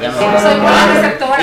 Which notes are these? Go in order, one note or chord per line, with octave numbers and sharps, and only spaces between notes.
G#3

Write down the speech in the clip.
Ya me Soy estoy buena receptora.